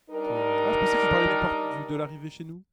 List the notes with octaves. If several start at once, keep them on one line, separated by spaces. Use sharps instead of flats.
G3 D4 D#4 A#4